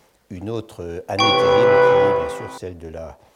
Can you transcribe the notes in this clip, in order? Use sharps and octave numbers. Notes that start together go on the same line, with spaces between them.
A1 C3 B4 G5 C#6